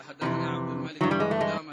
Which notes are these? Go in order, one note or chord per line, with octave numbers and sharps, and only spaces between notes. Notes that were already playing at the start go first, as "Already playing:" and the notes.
F2 C3 E3 F3
G2 E3 F#3
G3
G#3
A3
G#3